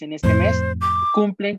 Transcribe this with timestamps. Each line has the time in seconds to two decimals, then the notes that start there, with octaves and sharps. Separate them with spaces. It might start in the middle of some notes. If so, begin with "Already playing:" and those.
0.23 F2 A2 C5
0.81 D6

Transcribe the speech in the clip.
en este mes cumplen